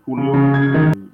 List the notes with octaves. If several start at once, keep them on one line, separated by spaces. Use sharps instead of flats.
C#3
C#3
G#6
D#3